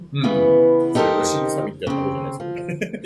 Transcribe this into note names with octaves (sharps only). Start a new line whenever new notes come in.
C#3 E3 B3
D#4 G4 A4 A#4 C5 D#5
C#3 C4
F3